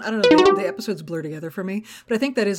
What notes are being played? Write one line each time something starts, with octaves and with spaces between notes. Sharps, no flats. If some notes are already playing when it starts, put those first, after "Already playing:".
B4
D#4
F#4
G4